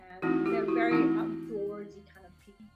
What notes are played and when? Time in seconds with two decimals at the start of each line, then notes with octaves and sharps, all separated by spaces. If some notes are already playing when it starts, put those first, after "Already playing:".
0.22 E3 A3 C4 D#4 E4 F#4
0.46 F4 G4
0.68 E4 F#4
0.91 E3 A3 C4 D#4 E4